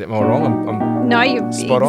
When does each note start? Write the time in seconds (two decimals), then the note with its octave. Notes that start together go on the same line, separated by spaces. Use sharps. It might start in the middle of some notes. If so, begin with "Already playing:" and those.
0.20 A#2 D4 F#4
0.41 D#4 G4
0.51 F#3
0.69 F#4
0.80 A#2 D#4 G4
0.95 D4 F#4
1.10 F#3 D#4 G4
1.25 D4 F#4
1.40 A#2